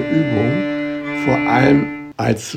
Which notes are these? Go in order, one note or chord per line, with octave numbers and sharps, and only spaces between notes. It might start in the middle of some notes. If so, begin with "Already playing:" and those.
Already playing: D3 D4
D3 D4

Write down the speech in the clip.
Übung, vor allem als